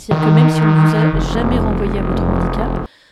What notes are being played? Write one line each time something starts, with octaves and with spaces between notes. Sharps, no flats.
D#3
F1